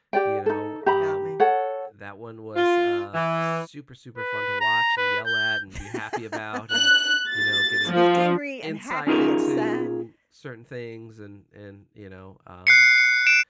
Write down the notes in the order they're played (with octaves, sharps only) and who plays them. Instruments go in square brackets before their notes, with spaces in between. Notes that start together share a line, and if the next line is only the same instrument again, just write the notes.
[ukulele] G4 D5 G5
D#4 A4
G4 A#5 B5
A4 C#5 F#5
[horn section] F4
E3
[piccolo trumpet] B4
A#5
B4
G6
[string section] F#6
A6
F3
[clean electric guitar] C#4 D#4 F4 G#4 A#4
[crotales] F#6 C7 C#7
C#7
D7 E7